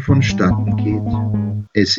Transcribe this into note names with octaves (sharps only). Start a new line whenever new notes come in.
G#2 E3
G#2 G3
G#2 A#3
B3
A#3
G#2
B3
G#2
A#3
G#2
G2 G#3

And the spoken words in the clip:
vonstatten geht. Es